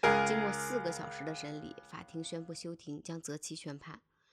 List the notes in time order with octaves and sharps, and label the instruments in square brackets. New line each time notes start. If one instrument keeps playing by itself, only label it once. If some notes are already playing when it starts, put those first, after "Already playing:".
[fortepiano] C#2 G#4 A#4 G#5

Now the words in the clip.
经过四个小时的审理，法庭宣布休庭，将择期宣判。